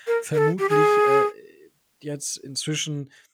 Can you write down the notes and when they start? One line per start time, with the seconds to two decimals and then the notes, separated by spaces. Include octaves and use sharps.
0.07 A#4
0.34 A#4
0.38 A4
0.59 G4
0.69 G#4